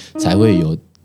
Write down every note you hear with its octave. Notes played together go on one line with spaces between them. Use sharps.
D#4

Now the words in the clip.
才会有